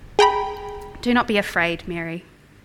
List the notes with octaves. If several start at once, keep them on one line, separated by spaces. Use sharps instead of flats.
G#4 G5 A#5 B5